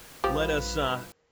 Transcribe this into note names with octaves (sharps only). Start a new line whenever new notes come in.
A#1 G2 F3 G4 B4